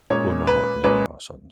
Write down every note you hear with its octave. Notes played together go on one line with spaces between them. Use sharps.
A#2 G#3 C#4 C#5
B4
A#2 G#3 C#4 B4